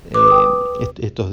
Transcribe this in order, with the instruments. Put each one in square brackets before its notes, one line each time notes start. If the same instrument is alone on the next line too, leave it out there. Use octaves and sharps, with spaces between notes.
[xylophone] B4 D6
G5 D#6